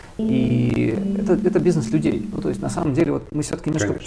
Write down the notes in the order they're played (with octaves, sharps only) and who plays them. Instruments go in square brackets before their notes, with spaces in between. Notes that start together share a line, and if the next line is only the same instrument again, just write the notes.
[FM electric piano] A3
G3